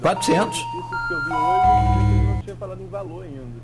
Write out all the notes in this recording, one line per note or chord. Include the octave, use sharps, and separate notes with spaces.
A#5
F6
F#5 B5
C2 G#2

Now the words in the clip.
400. As notícias que eu vi hoje dizem que ele não tinha falado em valor ainda.